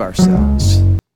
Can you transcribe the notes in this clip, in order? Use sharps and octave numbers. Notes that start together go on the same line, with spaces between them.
F#3
C#2
F#1